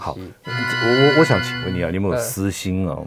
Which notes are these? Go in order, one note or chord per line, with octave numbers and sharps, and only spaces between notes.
B2 F4 B5 F#6